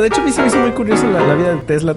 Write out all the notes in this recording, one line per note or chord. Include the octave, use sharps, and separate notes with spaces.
G4 A#4 G#5 A#5
F#3 C#4 D4 E4 A#4 C5
B2 G4 A#4 C5 F#5 D6
C5
D#3 F#3 B3 C#4 D4 F#4
B2 G3 F4 G#4 C5 A#5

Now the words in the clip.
De hecho, a mí se me hizo muy curioso la, la vida de Tesla.